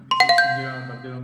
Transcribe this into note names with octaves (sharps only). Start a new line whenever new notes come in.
C6
F#5
F5
G6